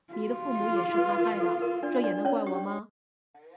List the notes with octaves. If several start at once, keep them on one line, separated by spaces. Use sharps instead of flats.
F4 F#4
G4
G4
G#4
B4
A#4
A4
A#4
D4 D5
D4 D5
C#4 C#5
G4